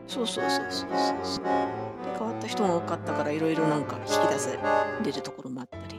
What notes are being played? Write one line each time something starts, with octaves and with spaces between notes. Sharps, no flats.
F#3
C#4 F#4 C#5
F#2
F3 G#3 C#4 F#4
F#2
F3 G#3 C#4 F#4
A2
F#3 B3
A2
F#3 B3
G#2
F3 A3 D4
G#2
F3 A3 D4
B2
G#3 D4 G#4 C#5
B2
G#3 D4 G#4 C#5
B2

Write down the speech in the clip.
そうそうそうそうそうそう。で、変わった人が多かったから、いろいろなんか引き出せれるところもあったり。